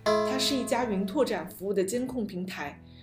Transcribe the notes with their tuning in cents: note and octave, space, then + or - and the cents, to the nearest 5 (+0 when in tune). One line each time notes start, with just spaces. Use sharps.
G#3 +45 E4 +35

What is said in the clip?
它是一家云拓展服务的监控平台，